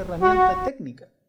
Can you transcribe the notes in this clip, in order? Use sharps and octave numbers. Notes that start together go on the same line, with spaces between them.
F#4